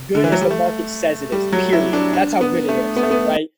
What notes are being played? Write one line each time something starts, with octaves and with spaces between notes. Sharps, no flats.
D3
E3
F#3
G3
A3
G3
F#3
E4
D4
D4
B3
A3
B3
A3
B3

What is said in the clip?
good as the market says it is. Period. That's how good it is, right?